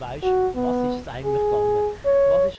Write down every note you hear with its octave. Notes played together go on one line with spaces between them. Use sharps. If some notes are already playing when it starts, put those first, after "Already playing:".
F#4
B3
G#4
C#5